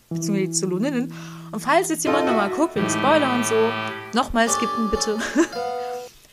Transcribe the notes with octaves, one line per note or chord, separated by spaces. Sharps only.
E3
D#4 F4 A4
F#4 E5
A2 D#3 E3 G#3 G4
C#4 D4 G4 A4 C#5
C#4 A4
B3 F5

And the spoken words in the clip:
beziehungsweise die Zyloninnen. Und falls jetzt jemand nochmal guckt, wegen Spoiler und so, nochmal skippen bitte.